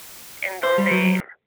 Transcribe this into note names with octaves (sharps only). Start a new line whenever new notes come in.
C5
G3
F#3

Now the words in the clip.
en donde